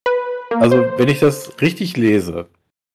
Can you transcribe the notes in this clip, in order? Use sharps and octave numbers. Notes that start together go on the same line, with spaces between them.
B4
A#3
C5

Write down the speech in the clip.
also, wenn ich das richtig lese,